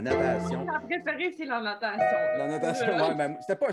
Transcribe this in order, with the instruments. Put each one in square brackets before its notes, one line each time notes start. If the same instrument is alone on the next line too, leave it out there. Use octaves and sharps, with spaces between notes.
[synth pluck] F2 F3 G4 A4 E5 C7
[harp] D#5 F#5